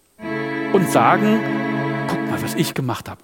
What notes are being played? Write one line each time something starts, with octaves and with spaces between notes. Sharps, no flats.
C#3 A3 E4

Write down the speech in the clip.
und sagen, guck mal, was ich gemacht habe.